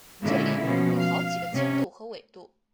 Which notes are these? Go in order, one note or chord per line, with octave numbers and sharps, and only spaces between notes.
A#2 D3 G#3 A#3 C#4 E4
B2 F3 C#4
F5
C3 C#4